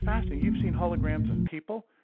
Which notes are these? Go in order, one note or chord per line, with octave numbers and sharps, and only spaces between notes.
F1 A#1 F#3
A2 F#3 A3 C4
D2 A#2
A#1 G#2 C3 A#3
D2 A2 A#3
D1 C2 A#2 F3